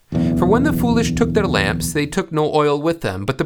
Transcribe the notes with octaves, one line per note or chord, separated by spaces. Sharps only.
D1 B1 E2